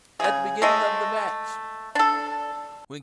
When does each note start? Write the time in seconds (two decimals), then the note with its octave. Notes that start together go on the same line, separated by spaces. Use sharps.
0.20 C#3 G#4
0.62 G#3 A3 D#5
1.95 D4 A4